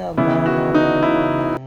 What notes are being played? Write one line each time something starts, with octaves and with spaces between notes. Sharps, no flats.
C#3 E3 B3 E4
F#4
D#4
E4